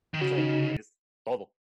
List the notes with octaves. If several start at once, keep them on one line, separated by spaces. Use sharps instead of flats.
D#3
C#3 F#4
D#4
D#4